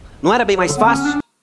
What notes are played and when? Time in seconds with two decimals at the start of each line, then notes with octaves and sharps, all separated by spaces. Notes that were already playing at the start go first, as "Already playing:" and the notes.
0.57 F#3
0.67 D3
0.78 B3
0.87 C#4
1.04 D4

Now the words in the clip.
Não era bem mais fácil?